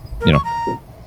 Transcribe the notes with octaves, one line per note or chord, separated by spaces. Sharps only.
A#4
C#6
A#5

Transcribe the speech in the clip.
you know,